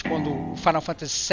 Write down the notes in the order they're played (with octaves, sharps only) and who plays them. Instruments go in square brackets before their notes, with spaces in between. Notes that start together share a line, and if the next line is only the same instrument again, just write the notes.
[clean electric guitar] E2 G2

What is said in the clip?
quando o Final Fantasy